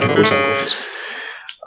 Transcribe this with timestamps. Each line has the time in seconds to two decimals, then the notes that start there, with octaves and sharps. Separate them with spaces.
0.01 C#3
0.08 D3
0.16 E3
0.23 A3
0.31 C#3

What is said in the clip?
¿no? Impulsan cosas.